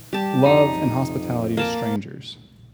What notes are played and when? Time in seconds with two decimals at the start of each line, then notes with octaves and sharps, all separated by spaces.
0.13 G3 G4 A5
0.46 F2 D#4
1.57 A#3 A5 D6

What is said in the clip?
love and hospitality to strangers.